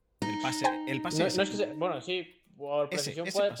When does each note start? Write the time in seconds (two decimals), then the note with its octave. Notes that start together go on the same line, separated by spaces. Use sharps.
0.22 D#4
0.64 C5 G5 G#5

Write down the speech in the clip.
El pase. El pase No, es- no es que bueno, sí, por precisión ese puede- pasa.